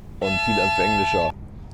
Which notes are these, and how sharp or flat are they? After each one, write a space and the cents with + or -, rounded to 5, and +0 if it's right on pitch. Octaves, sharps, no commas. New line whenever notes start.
E5 +40 A5 -20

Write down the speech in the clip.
und viel empfänglicher